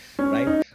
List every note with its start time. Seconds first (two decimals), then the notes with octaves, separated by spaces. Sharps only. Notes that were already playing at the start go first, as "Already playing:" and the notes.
0.19 C#4
0.47 D#4